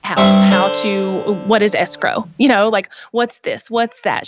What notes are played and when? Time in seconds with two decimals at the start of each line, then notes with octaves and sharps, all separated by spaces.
0.17 G2 C4 C5 E5 C#6
0.51 D3 C5 C6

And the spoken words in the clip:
a house, how to, what is escrow, you know, like what's this, what's that.